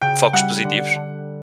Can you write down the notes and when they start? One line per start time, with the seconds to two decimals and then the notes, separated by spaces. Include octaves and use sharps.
0.01 C#3 G5
0.33 G3 F#5
0.65 D3
0.96 D3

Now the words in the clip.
focos positivos